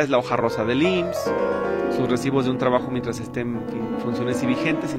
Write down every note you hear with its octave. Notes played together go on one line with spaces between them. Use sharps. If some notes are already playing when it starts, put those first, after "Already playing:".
Already playing: C2 C3 D#3 G3
A4 B4
A#4 C5
F2 C3 E3 A#4 C5
E5
D#5
D5
C#5
E2 C#3 E3 G3 A#4 C5
B4 C#5
B4 C#5
F4 G4
B3 C#4
E1 E2 C3 E3
A3 B3
A#3 C4
F1 D#2 D3 F3 B3 C#4
G1 F#2 D#3 A3 B3
A#3
A3 B3
B3 C#4
B3 C#4
F#1 F#2 D3 C4 D4
C#4 D#4
D4 E4
C#4 D#4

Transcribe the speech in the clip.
es la hoja rosa del IMSS, sus recibos de un trabajo mientras estén en funciones y vigentes y